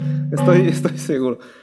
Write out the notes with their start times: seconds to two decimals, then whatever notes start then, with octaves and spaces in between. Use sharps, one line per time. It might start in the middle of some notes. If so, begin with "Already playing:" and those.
Already playing: D3 F3 B3
0.37 D3 F3 B3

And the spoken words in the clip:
estoy, estoy seguro.